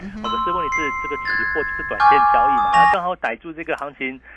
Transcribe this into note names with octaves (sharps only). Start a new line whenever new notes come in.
C6 E6
C7
F#6 G#6 A6
G#5 C#6 D6 F6 G6
D#6
G#5 C#6 A#6 F7